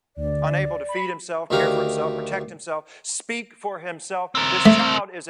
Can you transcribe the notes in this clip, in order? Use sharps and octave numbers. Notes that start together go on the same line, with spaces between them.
D2 D5
B5
D2 D#3 F#4 G4 F5 A#5
C4 A#4
A3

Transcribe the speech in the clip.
unable to feed himself, care for himself, protect himself, speak for himself, this child is